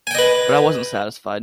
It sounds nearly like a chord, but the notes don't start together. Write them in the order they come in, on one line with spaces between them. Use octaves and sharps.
G#5 G5 D#5 B4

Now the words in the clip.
But I wasn't satisfied.